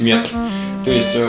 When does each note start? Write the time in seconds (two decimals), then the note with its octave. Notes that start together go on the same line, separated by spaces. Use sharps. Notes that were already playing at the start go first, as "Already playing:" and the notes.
0.12 A#3
0.30 A#3
0.49 G3
0.87 G3 D5